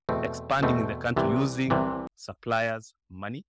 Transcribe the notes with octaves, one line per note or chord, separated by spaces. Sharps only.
E2 B2 A3 C4
E2 B2 A3 C4
C2 C3 E3
C2 C3 E3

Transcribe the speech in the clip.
expanding in the country using suppliers' money?